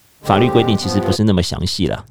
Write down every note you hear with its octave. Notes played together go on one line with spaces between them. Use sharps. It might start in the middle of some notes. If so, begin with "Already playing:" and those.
D#2 D3 G#3 C4 G4
G2 F3 B3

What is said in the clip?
法律规定其实不是那么详细了。